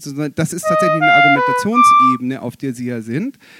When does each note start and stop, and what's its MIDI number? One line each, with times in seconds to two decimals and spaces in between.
0.65 0.95 75
1.01 1.35 77
1.36 1.62 71
1.75 2.12 86